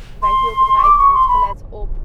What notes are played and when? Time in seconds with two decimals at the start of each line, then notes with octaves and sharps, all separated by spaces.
0.23 C6
0.78 C#6
0.83 D6
0.98 C#6
1.14 C6
1.28 B5